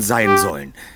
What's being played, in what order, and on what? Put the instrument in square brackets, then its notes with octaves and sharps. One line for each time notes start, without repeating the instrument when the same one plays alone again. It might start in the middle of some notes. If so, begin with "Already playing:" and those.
[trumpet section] G4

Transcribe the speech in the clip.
sein sollen,